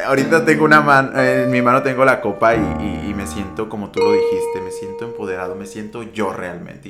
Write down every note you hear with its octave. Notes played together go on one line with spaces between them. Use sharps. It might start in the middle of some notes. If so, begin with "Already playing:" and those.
A2 D#3 F3 G3 A3
D5
D#2
A#4 A#5